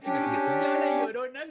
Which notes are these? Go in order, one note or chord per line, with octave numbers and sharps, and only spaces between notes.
C#4 D4 G4